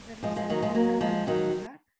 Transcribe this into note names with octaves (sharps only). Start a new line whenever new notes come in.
F3 G#3
F3 G#3
D#3 F#3
F3 G#3
F#3 A#3
F3 G#3
D#3 F#3